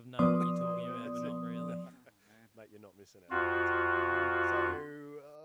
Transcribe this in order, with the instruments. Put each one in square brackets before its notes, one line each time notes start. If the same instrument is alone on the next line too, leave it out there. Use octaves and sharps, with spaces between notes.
[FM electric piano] F3 B3 D5 C6 D#6
[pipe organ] F2 F4 F#4